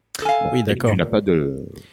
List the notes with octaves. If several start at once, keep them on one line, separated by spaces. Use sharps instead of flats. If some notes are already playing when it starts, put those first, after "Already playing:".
A4 F5 G#5